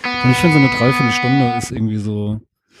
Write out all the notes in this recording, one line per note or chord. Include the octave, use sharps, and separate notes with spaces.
B3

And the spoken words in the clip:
so ich finde so eine Dreiviertelstunde ist irgendwie so,